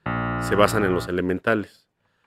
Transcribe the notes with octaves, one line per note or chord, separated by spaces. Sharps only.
A#1